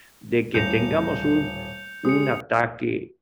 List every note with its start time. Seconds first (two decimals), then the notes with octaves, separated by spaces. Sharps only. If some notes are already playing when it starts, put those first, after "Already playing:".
0.54 D#1 A2 G6 A#6 C#7 F7
2.05 G#3 G4 D#6 C#7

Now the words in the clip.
de que tengamos un, un ataque